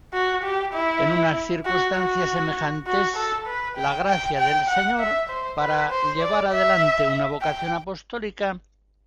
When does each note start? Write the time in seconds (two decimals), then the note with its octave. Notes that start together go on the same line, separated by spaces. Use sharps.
0.13 F#4
0.43 G4
0.74 E4
1.65 F#4
1.96 F#4
2.87 F#4
3.16 A4
3.47 B4
3.77 G5
4.08 G5
4.39 G5
4.69 F#5
5.00 E5
5.30 C5
5.60 B4
5.91 C5
6.21 D5
6.52 E5
7.42 G5